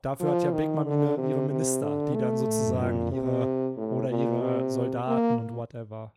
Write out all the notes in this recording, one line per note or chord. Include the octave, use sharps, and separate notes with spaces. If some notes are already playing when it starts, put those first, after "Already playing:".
F3
D#3
D3
C3
C3
D3
A3
A#2
C3
A2
A#2
C3
A#3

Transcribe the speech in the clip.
Dafür hat ja Big Mom ihre, ihre Minister, die dann sozusagen Mhm. ihre oder ihre Soldaten und whatever.